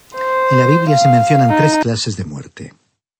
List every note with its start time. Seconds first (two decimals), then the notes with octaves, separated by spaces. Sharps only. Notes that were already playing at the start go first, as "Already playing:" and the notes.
0.17 C5
0.90 F5
1.50 D#4